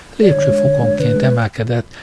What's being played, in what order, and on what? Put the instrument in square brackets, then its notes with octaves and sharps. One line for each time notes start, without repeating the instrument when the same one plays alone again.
[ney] D5
[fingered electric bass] D3 [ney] C#5
[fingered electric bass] G#3 D4
D3
G#3 D4
[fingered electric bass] D3 [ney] B4
[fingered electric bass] G#3 D4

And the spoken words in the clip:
lépcsőfokonként emelkedett,